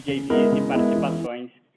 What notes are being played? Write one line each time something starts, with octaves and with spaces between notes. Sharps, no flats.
C#3
G#3 B3 E4 A#4
C#3
G#3 B3 E4 A#4
E3